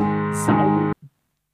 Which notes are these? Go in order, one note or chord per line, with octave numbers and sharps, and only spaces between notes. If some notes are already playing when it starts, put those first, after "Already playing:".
Already playing: G#2 D#3 G#3
G#2 D#3 G#3